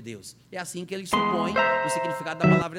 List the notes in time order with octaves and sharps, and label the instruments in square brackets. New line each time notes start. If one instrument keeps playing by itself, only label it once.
[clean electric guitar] E2 G#3 C6
C5 E5 A#5
[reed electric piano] D#3 F#3 [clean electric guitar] E5